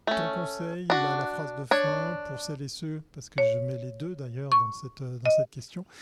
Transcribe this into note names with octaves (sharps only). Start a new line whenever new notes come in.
A3 C#4
D4 F#4
D4 C#5
C#5
C#6
D#5